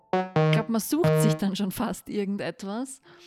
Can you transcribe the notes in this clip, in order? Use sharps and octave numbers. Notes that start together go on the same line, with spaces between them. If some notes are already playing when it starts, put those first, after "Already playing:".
F#3
D#3
D#3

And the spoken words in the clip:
ich glaube, man sucht sich dann schon fast irgendetwas,